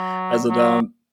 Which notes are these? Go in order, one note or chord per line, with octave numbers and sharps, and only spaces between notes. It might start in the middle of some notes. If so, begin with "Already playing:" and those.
Already playing: F#3
F#3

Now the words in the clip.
Also da